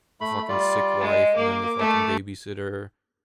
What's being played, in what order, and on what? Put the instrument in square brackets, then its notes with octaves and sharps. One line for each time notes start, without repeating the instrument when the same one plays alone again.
[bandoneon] A3 B5
G3 F4 D5
[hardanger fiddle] G#3
[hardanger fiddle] A#3 [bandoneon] D6
[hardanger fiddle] A3